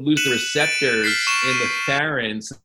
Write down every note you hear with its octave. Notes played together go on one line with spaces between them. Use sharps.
F#6 B6 C#7 D#7 E7 F#7
A6 D7
F6 G6 A6 B6 C7
C#6 E7
D#7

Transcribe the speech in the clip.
lose the receptors in the pharynx